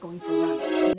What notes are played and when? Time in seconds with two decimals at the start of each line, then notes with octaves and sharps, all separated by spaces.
0.17 E4 G#4
0.57 D#4 F#4 C5 C#5 E5